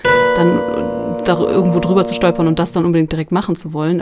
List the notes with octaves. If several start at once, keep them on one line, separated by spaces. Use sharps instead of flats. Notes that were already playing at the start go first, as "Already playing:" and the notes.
A#2 B4